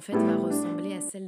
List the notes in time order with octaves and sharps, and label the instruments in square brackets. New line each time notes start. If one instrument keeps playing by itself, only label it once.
[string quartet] A2 [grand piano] G3 B3 E4 G4
[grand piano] D4